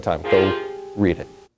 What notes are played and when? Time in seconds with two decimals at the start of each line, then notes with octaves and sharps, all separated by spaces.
0.24 C3 F3 A#3 F4 G#4
0.38 G4